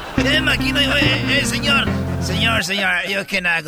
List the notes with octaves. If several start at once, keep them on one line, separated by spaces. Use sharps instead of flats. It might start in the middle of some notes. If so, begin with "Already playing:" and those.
C2 A#2 C4
C4
C2 A#2 D4
C4
A#3
A3
F2 C3 G3
F3
F3
E3